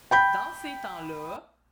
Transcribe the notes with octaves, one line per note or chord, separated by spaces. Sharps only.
G5 B5 G6